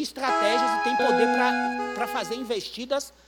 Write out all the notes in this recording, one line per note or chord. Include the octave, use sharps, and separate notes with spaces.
E4 G#4 E5 G#5
B3 F5 F#5
G#4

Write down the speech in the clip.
estratégias e tem poder para fazer investidas